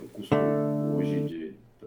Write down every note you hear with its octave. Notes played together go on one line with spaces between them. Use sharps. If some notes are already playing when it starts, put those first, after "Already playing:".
D3 A3